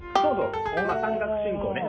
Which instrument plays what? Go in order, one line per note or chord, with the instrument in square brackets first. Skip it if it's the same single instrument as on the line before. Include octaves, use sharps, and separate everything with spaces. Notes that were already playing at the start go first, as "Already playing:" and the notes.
Already playing: [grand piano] F4
[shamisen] G4
[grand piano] A#4
A4
G#4
G4
F#4